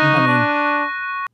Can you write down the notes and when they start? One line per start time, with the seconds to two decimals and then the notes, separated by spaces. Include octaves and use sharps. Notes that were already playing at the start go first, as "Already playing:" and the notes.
Already playing: D#4 C#6 F#6 A#6 D#7
0.28 D4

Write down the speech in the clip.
Mm-hmm. I mean,